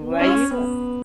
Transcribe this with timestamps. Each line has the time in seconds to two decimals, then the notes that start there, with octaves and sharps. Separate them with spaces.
0.19 C#4
0.53 B3